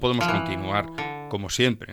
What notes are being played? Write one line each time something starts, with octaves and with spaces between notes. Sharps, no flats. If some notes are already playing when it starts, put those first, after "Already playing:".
F3
E3
D3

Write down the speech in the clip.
podemos continuar como siempre.